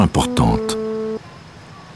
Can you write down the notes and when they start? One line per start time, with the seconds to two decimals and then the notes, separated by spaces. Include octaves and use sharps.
0.17 B3
0.47 A3